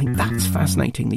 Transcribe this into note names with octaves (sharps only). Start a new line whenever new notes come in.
B2
F#2
A2
A#2
F#2